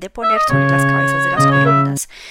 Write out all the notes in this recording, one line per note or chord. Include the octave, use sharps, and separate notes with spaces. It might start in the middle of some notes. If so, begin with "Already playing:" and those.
E5
D#5
C#3 C#5
C#3 D#5
C#5
E5